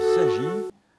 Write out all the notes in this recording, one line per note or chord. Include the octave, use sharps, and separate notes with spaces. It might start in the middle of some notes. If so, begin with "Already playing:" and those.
Already playing: F#4 A4